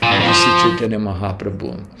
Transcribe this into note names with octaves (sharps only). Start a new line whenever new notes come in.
A#2
G2
F2
F3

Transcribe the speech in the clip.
de Sri Chaitanya Mahaprabhu.